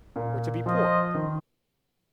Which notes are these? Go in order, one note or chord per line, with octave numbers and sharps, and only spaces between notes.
A#2 A#3
F3 F4 C5 D#5
D#3